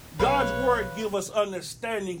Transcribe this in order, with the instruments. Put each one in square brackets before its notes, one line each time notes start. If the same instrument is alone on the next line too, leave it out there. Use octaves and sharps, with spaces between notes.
[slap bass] B1 C3 [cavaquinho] B4 F5 [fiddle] C#5